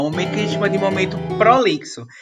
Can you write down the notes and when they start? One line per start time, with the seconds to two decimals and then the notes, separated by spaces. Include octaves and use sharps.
0.12 C3 E3 G3
0.25 D4
0.38 D#4
0.52 E4
0.65 D#4
0.77 D4
0.91 E2 C#3 E3 D#4
1.17 G4
1.30 F#4